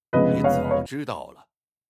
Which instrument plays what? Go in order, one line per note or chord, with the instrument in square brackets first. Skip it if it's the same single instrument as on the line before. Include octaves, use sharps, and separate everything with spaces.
[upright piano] F1 F2 C#3 G#3 B3 B4 D#5
C#5 F5
C#5